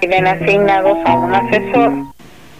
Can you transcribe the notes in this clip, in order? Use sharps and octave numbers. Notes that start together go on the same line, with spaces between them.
E3 C#5
E3 D#5
E4 E5
E4 G#5
B2 A#5
A#3 A#5
G3
C#3